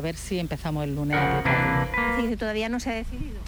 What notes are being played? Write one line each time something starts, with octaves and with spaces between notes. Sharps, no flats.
C#3 F3 E4 A#4 F#5
C3 E3 A#3 D4 B4
A#3 B4